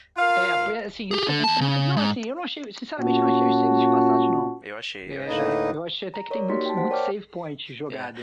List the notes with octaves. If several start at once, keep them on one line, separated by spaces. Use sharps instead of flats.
F4 A#4 F5
G4 G#4
D3
E2 A5
C#3
G#2
A#2 C#4 F4 F#4 C#5 A5
A2 D3 A#3 D#4 B4 D#5
A#5
A#4 C#5 D5
A#3 D#4 F#4 G4 C6 B6
G5 A5
C5 F#5 B6
A#4 C#5 D5 G5 D6 F6